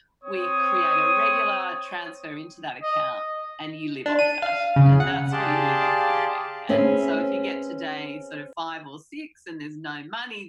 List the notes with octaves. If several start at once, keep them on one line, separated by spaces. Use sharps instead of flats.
C4 C#5 D#6
D#5
D4
D#7
F5
C#3
F#5
G4 G#4 D5 F5 A5 C6
C4 C#4 G#4 B4 E5